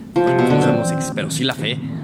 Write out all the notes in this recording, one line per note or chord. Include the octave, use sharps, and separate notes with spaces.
F3
C3
B2
D3
C4